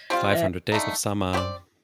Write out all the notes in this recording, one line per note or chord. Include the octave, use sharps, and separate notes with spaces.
G3 C4 F4
D3 A3 D#4
C4 G4 D5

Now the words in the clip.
500 äh, Days of Summer.